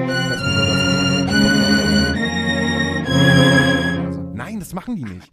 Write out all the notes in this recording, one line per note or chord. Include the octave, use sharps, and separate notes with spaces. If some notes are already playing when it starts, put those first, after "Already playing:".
Already playing: C3 F3 C4
F#6
G#1 F#2 C#3 F6
D#2 C#3 G#3 F#6
F2 D#3 F#3 A#3 C#4 A#6
F2 C#3 F3 C4 G#6